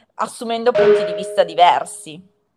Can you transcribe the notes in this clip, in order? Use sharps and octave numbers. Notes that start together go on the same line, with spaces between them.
G#4 D#5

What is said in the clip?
assumendo punti di vista diversi.